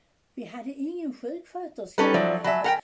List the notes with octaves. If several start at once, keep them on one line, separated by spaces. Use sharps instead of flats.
G3 C#4 D#4 A4 B4
F3 F#3 D5 E5
F#3 E5 G#5 A5 B5
A#4 F#5 G5